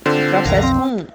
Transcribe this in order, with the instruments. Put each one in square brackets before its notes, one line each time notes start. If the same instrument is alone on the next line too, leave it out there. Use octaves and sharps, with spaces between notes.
[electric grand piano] D3 [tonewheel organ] C4 F4 C5
[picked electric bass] B1 F2 [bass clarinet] D#3 [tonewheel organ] F5 A#6
[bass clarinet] C4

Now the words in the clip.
processo comum